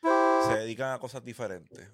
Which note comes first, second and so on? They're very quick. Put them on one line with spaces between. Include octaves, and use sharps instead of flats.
E4 C5 G4